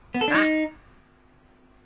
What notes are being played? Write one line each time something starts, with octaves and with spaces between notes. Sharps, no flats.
B3
A4
D4
D#4